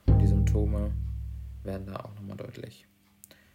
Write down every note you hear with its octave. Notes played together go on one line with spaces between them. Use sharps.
C2 G#2 D#3 C4